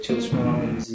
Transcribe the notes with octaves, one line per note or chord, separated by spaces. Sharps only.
A#3
A#2 D3 F#3 G#3
D2 D#3 B3 D4
D2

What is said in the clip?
çalışma alanlarımızı